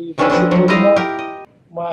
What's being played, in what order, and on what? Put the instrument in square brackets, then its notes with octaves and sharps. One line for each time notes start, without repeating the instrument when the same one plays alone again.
[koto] C3 D#3 C#4 D4 A4 B4
F3 B3 C4 D4
F3 F#3
E4 F4 G4 D#5 F5
G4 A#4
D#5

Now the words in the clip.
e vai ser toda uma, uma